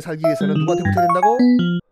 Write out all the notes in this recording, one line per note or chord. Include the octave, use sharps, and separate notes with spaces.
E5
G3
D#3
F4
G2
F5
C#6
G#5
B3
F3